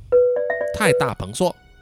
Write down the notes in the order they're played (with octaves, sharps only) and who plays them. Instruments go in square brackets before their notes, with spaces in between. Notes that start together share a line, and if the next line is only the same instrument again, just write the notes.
[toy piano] B4
D5
E5
D5
B4